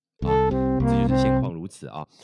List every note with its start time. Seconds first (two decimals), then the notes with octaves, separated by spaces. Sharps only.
0.22 C2 A4
0.51 C3 C4
0.80 C2 A#3
1.08 C3 C4